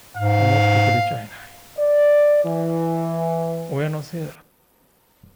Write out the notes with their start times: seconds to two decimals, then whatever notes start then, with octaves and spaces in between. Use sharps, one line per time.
0.17 G#2 F5
1.78 D5
2.45 E3